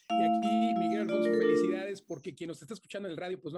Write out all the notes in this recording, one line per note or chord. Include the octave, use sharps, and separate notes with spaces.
A3 E4 F5
A3 E4 F5
A3 E4
A3 D4 F4 D5
A#4
A4
A3 D4 F4 A#4